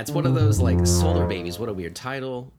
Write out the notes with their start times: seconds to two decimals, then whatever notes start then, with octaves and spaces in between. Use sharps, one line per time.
0.08 D3
0.24 C3
0.40 G#2
0.57 F2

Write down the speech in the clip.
it's one of those like solar babies. What a weird title.